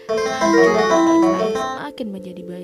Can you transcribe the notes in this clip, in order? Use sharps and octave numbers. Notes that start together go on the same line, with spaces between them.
A3
C5
C4
E4 C5
F#3 A#4
G#4
A3 F#4
C4 E4
E4
F#3
A3
C4